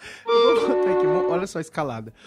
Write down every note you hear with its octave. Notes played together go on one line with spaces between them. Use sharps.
A#4 D6
D4 F#4